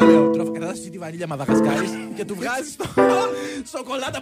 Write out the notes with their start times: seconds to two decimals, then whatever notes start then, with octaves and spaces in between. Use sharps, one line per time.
0.01 A3 E4 B4
1.48 A3 E4 A4 C5
2.97 C4 G4 B4 D5 G5